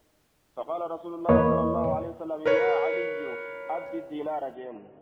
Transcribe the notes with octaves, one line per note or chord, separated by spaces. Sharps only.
E2 A#3 B4 C#5 D#5
A#4 B4 C#5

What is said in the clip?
فقال رسول الله صلى الله عليه وسلم يا علي أبدي الدينار جين.